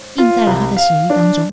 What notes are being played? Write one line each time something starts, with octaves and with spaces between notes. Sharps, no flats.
F4
C2
F5
D4